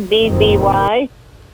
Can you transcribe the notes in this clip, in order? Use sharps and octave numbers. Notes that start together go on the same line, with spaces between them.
F#1 F2 A#2 D#3 C4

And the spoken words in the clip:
B B Y.